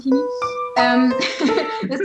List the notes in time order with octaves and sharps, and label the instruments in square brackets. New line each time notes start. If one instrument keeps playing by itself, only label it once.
[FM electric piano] B4
[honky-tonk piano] D6
E5 A#5 D#6
C5
A4 A#4